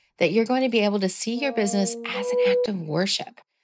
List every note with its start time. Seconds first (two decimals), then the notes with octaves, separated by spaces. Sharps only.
1.34 A#3
2.14 B4